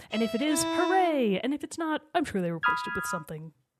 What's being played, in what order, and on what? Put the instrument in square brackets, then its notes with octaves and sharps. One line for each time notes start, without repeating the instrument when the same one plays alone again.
[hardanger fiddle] E5
E4
[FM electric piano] B5 D#6 F6 G#6